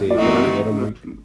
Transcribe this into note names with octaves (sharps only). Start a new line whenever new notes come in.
D5
E3 A3 C4 D#4 F#4 D#5